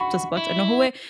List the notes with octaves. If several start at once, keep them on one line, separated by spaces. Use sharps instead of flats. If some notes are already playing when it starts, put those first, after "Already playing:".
Already playing: F#4 B5 C#6
E4